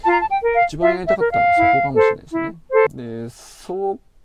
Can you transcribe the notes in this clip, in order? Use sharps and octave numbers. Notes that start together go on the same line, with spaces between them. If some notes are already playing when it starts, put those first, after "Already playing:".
F4 A5
A#5
A5
G5
A#4
F5
F4 E5
E5
A#4
F5
E4
A4 C5
E4
A4 C5